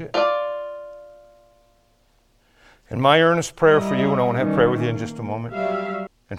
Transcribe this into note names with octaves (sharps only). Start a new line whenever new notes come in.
F4 D5
G3 E4 D#5 A#5
D#3 E3 G3 C#4
A#3
F#3 G3 E5 F5